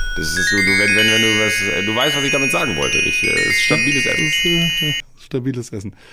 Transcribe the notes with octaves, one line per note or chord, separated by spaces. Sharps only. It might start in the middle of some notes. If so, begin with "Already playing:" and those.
Already playing: F#6
G#6
A#6
C7
C#7
C#7
D#7
F#7
F7
F#7
F7
F#7
F7
D#7
D#7
F7
D#7
D#7
C#7
A#6
C7
D#7
D#7
F7
F7
F#7
F#7
F#7
F#7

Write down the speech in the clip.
Das ist so, du, wenn, wenn, wenn du was, du weißt, was ich damit sagen wollte. Ich, äh, es ist stabiles Essen. ist äh, ja, stabiles Essen.